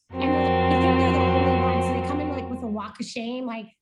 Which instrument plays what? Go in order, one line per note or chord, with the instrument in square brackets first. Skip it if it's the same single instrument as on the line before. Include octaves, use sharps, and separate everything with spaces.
[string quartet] F2 F#3 C4 A#4